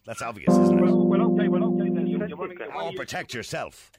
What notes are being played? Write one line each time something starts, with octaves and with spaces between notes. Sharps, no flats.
F3 G3 B3 F4